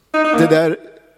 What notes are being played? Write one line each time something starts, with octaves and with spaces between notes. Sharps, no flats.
D#4
D#4
A#3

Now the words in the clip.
det där